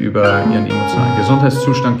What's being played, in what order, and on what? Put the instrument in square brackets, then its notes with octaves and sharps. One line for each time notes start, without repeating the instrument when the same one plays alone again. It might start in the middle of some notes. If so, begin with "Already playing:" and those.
[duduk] C#3 [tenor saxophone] F4 [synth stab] G5 F6 F#6
[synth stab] A3
[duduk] C#4 [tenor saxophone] A#4
[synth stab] F#2 B2
[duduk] B4